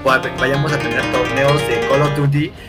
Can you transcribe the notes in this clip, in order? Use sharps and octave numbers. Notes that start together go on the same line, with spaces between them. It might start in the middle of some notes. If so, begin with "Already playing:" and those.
Already playing: D4
F3
C3
F3
G#3
A#2 D4
A#2 D#4
F4
G3 D#4
G3 D#4
A#2 G4
G#4
A#2 A#4
A#2 A#4
A#2 G#4
G4
G3 G#4
G3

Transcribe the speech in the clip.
vayamos a tener torneos de Call of Duty